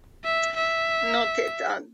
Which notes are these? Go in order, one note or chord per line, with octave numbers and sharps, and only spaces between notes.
E5
E5